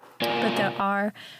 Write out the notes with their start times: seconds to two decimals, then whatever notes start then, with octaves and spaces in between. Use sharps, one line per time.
0.22 C3 F4 A#4 D5 G#5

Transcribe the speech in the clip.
But there are